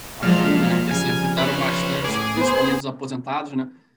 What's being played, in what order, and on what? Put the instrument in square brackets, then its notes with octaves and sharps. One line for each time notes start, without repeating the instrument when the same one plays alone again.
[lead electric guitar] A#2 [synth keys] F3 F6 [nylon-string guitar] F#3 G#3
[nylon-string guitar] C#3 G3 [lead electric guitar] G#5
[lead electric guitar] B4 C#5
[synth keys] A2 D6 [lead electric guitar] G#4
[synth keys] B3 C5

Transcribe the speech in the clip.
a fundo, né, que assim afetaram bastante, principalmente os aposentados, né?